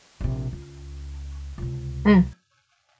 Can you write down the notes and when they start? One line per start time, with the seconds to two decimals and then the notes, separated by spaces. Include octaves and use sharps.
0.21 A#1 C3
0.53 C#2
1.58 C#2 C3